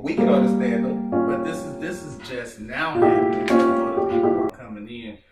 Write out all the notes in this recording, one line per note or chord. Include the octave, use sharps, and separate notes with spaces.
G3 A#3
C#4 F4
F4
E4 G4
C#4 F4
G4
F4
E4 G4